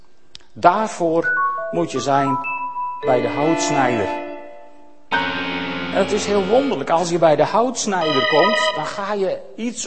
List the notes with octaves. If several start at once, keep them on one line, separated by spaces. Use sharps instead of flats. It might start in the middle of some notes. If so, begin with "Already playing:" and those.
F#6
C#6
E5
G#4
D6
E6
B5
E7
B5
D4 A4 B4
F4 E5 A5
F2 C#4 A4 C5 A#5 F#6 G6
D#5 B5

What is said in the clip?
Daarvoor moet je zijn bij de houtsnijder. En het is heel wonderlijk, als je bij de houtsnijder komt, dan ga je iets